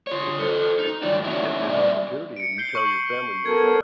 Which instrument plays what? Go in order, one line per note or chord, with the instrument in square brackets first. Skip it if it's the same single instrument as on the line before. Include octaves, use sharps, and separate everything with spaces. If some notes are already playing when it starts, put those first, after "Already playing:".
[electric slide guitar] F4 C#5
A4 C5
D#4
D#3 F#3 F4 D5
B3 C#4 D#4 E4
A#2 G3 D5 E5
[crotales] C#7 D7
G6 C7 G7
C#6 F#7
[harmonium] B3 A4 A#4 [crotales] G#6